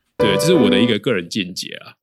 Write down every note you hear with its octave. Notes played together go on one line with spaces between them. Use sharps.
D3 B4 D5
G#3 B3 D4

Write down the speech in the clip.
对，这是我的一个个人见解啊。